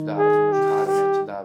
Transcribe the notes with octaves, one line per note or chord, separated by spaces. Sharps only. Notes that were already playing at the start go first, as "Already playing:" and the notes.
Already playing: D#3
G#4
G4
G4